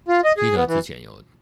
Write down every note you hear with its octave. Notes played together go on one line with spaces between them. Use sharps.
F4
D#5
G#4
B3
E3